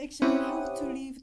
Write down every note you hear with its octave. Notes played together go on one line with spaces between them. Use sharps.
C4 C#4 E4 G4 F#5 D#6